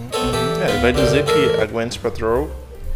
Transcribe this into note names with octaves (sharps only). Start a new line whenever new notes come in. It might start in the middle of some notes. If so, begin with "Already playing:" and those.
B3 C4 A4 C#5
E3 G4 A4
B3 F4 B4
C#2 F#2 D3 G3 G5 C6
A1 E4 A4 A#4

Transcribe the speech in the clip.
uhum. É, vai dizer que a Gwyneth Patrol